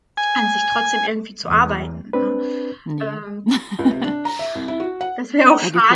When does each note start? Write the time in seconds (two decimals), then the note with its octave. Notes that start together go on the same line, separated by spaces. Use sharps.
0.17 G#5
1.45 E2
2.13 C4 D4 B4
3.79 C#2
3.91 C3
4.04 D4
4.25 A#5
4.39 E5
4.55 C2
4.68 E4
4.80 F#4
5.01 F#5